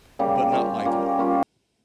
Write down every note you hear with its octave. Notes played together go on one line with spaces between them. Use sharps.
C#3 G3 A#3
G3 A#3 C#4 F4
G3 A#3 C#4 F4
G3 A#3 C#4 F4